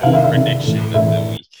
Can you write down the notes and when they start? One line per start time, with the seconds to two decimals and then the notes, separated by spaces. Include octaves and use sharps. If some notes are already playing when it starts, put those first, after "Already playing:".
0.03 C3 D#3 F5
0.13 E5
0.24 E5
0.33 C3 D#3
0.64 A2 E3
0.94 A2 E3 E5